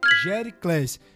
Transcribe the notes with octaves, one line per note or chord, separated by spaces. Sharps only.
F6 G#6 B6 F#7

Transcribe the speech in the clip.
Gericlés.